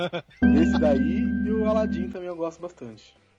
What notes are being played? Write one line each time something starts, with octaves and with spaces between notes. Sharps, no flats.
D#2 G3 G#3 B3 G6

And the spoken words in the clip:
Esse daí e o Aladdin também eu gosto bastante.